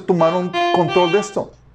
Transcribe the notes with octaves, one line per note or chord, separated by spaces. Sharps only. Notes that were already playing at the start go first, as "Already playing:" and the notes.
G4
F4
G4